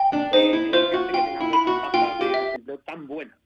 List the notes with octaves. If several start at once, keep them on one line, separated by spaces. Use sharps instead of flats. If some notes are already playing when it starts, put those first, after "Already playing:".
Already playing: G5
D4
D#4 C5
E4
F4 C5
F#4
F4 G5
E4
B5
F#4
F4 G5
G4
E5